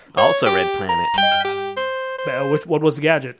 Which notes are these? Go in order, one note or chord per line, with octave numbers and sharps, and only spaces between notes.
C#5
G4
A#5
G5
G4
C5
C5